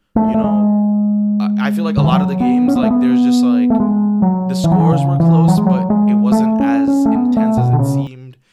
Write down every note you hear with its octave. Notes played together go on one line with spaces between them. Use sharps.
A3
A3
G#3
D3
E3
F#3
B3
C#4
B3
A3
B3
A3
G#3
F#3
E3
F#3
E3
C#3
E3
F#3
G#3
F#3
G#3
A3
C#4
C#4
A3
B3
A3
B2
D3
C#3